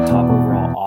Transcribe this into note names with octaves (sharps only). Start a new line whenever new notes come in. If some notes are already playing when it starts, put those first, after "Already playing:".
Already playing: E2 D5
B2
B2
E2